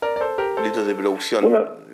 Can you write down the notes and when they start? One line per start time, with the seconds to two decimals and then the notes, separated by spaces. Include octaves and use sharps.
0.02 A#4 D5
0.16 D5
0.21 A4 C5
0.38 G4 A#4
0.57 A4 C5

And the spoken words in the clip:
Litros de producción.